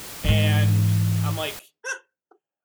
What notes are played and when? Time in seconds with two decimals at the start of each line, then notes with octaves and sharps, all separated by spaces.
0.24 G#2 E3